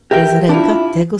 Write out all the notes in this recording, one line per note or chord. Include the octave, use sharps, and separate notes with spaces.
G4 A#4 E5 F#5 G5
D4 E4 F4